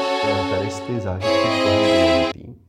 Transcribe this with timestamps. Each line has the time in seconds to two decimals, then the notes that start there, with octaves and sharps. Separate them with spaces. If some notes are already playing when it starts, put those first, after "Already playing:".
Already playing: C#4 F#4 A4 C#5
1.21 C4 E4 G#4 C#5
1.52 D#5
1.82 E5